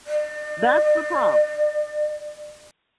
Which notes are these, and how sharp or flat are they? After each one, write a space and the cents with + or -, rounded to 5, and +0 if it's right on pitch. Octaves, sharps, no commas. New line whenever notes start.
D5 +40